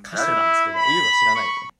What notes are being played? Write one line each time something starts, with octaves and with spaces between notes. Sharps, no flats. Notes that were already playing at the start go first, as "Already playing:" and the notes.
E4
B5
C#6